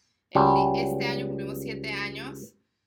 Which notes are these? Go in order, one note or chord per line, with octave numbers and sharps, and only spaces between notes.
C#2 F#3 G3